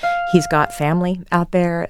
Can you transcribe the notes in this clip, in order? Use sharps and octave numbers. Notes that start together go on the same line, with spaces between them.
F5